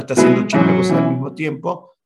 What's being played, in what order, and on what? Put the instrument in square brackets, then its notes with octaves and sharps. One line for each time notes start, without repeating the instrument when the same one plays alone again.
[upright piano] B2 F#3 E4 G#4 B4 [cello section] G#3
[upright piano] G#2 E3 C#4 G#4 [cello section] F#3
[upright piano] E3 C#4 E4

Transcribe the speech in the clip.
está haciendo 80 cosas al mismo tiempo,